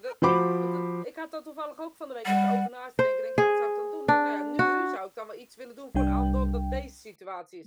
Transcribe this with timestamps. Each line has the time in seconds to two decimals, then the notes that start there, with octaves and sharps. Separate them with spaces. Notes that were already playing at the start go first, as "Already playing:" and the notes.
0.22 F3 F#4 C5 B5 D6
2.26 G3 F#5
2.99 C5
3.38 G#4
4.08 D4
4.59 F#4
5.95 C2 G3 D4 G5